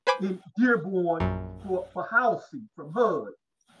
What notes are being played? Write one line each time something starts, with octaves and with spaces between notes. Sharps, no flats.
B4 C5 G#5 B5 D6
A#1 F#2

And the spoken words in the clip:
in Dearborn for, for housing from HUD.